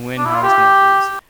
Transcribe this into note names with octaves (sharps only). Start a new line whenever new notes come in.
D4
E4
F4
G4